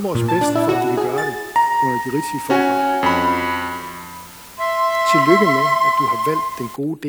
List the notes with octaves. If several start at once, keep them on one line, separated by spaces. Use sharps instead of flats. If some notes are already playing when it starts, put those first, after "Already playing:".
A#2
A5
D4
E4
F#4
G#4
A6
A#5
C#4 F#4 G#5
F2 B5
E5 C6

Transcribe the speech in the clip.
vores bedste for, at vi kan gøre det under de rigtige forhold. Tillykke med, at du har valgt den gode